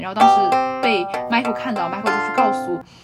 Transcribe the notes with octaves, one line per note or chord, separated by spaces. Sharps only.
B2 G4
C4
G3
B2
B2
C4
D3 F4
C4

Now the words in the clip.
然后当时被 Michael 看到，Michael 就去告诉